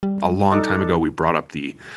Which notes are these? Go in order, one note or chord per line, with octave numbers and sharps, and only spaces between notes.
G3
D4 D#4 A4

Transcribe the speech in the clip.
A long time ago, we brought up the